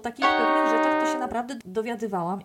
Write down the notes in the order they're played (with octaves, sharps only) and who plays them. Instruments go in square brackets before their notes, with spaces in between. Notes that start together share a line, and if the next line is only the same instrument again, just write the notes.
[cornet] D#4 [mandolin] G4 C#5 F#5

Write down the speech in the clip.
takich pewnych rzeczach to się naprawdę dowiadywałam